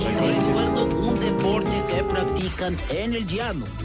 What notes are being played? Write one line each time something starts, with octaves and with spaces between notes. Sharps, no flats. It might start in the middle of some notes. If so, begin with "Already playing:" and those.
Already playing: E3 G3 G#4
E4
C#3
G4
A#3
G#4
C5
E3 A#4
G3
A#4
C3
C3 G#4
C3
G4
C3